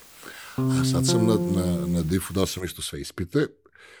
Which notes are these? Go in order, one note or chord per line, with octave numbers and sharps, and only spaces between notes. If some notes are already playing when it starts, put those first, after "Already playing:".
C3
F3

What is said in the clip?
A sad sam na, na, na DIF-u dao sam isto sve ispite,